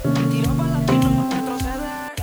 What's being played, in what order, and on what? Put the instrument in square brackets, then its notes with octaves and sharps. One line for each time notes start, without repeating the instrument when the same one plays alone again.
[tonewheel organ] C3 D#3 A#3 [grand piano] C#4
[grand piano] C4